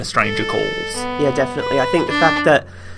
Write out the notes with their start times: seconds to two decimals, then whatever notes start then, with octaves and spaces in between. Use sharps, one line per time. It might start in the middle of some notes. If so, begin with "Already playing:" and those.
0.22 A4
0.96 B3
1.60 B4
2.09 D4